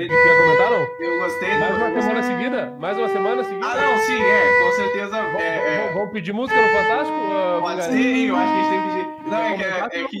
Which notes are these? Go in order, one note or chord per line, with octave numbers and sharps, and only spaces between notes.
B4
B4
A4
B3
G4
A4
B4
A4
B4
A4
D#4
C4
D#4
D#4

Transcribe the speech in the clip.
aí, quer comentar, não? Eu gostei. Mais do... uma semana gostei... seguida? Mais uma semana seguida? Ah, não, sim, é, com certeza. Vamos, é, é... pedir música no Fantástico? Uh, Pode ser, hein, eu acho que a gente tem que pedir. Não, é, comentar, é, é que...